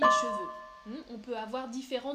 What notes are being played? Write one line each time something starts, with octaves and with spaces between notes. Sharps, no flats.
D#5 C6 D6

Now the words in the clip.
les cheveux. Hmm, on peut avoir différents